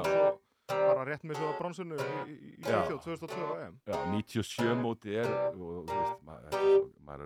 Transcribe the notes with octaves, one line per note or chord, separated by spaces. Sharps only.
E3 G3 C4 D#4
D#3 G3 C4
G#3 C#4 F#4 A4
C#3 F3 G#3 B3
G#3 C#4 F4
D3 F#3 A3
G#3 C4 D#4
C#3 E3 G#3
C3 E3 G3
A#2 G3 A#3
G3 B3 D#4 G4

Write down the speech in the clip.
og svo bara rétt með svo að bronsinu í, í, í Já. Svíþjóð 2002 og EM Já, 97 móti er og þú veist, þetta er svo, er